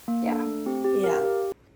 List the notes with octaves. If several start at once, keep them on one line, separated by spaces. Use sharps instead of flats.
A#3
D4 A4
A3
C4 G4
G4
A#4
F5
G4